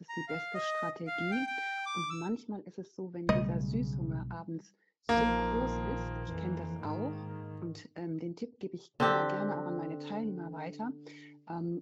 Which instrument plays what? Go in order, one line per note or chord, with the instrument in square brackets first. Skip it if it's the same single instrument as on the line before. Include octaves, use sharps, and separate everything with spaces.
[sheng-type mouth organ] A#5
F5
D#5
F5
G5
G5
D6
E6
[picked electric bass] B1 [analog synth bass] C#3 [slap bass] G3 A3 [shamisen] D#5
[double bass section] A#1 D#3 F3 [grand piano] A#3
[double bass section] F2 E3
G#2 D#3
[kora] D3 C4 G4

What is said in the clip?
ist die beste Strategie. Und manchmal ist es so, wenn dieser Süßhunger abends so groß ist, ich kenne das auch, und ähm, den Tipp gebe ich immer gerne auch an meine Teilnehmer weiter. Ähm,